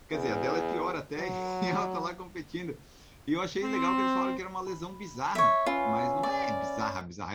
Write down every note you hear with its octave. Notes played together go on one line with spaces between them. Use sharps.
E2
F#3
C4
B5
C#5 E5
C#4 F4 B4 E5
D5